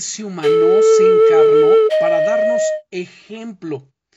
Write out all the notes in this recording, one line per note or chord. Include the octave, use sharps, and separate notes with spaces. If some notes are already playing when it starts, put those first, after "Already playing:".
A4
D#5